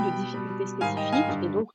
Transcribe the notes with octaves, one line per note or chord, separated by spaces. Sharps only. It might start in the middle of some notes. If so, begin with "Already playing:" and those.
Already playing: B2 G3 G5 B5
B2 G3
G#2 D#3 G3 F5 G#5
D#5 G5
F5 G#5
G2 D3 G3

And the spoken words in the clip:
de difficultés spécifiques et donc